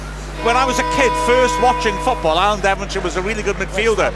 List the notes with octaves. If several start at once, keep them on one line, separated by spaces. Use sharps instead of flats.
D#4 B4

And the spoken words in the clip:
when I was a kid, first watching football, Alan Devonshire was a really good midfielder